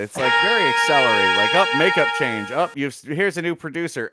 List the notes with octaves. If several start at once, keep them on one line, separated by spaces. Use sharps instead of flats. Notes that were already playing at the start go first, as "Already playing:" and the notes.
A#4 G#5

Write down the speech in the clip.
It's like very accelerated. Like up makeup change. Up you here's a new producer.